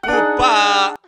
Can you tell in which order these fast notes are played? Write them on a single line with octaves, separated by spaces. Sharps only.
F#5 D4 G#4 D#4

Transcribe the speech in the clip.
Puppa!